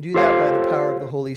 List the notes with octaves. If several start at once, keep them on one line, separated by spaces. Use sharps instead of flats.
F4 G4 A4 C5 C#5 F5